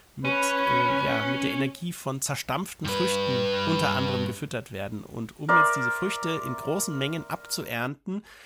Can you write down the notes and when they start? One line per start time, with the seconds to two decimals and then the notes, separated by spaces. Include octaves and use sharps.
0.25 C#4 B4
2.85 G2 B4
5.49 A#4 D5 E5 C6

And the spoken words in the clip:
mit, äh, ja, mit der Energie von zerstampften Früchten unter anderem gefüttert werden. Und um jetzt diese Früchte in großen Mengen abzuernten,